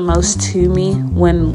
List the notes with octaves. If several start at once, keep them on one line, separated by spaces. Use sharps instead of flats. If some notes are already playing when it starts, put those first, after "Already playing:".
D2
G#3
G2
D2
D3
C3
F2
C#2
A#1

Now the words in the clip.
most to me when